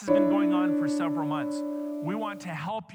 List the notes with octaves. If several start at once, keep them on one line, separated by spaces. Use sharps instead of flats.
D4 E4 C#5